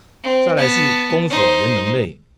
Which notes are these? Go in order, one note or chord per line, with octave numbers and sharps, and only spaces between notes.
C4
B3 A5
D#4 C5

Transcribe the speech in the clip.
再来是公所联能类。